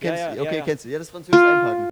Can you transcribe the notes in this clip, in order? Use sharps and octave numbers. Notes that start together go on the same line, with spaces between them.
F4